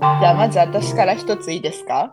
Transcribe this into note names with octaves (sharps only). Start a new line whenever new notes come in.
D3 G5 C6 D6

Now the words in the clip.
じゃあ、まず私から一ついいですか？